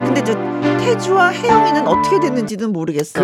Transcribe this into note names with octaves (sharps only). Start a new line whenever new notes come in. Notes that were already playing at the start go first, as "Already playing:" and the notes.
Already playing: B2 G3 B3 D4 F4
B2 G3 D4 F4
D3 A3 D4 A5
B5